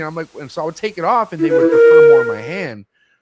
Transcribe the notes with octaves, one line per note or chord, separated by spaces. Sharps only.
E4
B4
E4
A#4